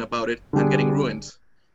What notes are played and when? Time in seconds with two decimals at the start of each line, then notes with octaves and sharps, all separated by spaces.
0.53 D3 G3 D4 G#4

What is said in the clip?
about it and getting ruined?